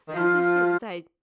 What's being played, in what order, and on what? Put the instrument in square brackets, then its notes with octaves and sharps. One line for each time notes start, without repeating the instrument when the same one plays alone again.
[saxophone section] D#3
[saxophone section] F3 [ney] F4